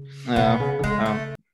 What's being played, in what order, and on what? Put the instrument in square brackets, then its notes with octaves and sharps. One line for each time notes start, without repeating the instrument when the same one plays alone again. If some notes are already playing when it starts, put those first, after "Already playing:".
Already playing: [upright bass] C#3
[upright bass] B2 [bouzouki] B3
[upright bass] C#3
D3
[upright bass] C#3 [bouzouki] G#3
[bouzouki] A3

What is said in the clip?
ja, ja.